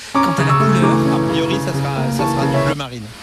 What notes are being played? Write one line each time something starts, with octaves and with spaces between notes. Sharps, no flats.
C#4 A#5 D6
C#3
C#6 E6
A3
E3 A#5 D6
C#4
C#3
C#3
C#3
A#3
E3 A5 C#6
C#3
C#5 E5